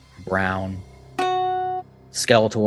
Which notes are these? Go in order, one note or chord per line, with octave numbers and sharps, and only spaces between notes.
F#4 F#5